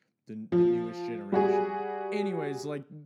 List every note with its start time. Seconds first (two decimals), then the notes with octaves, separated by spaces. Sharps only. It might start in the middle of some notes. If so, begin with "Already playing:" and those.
0.52 F3
1.32 G3 F#4 G#4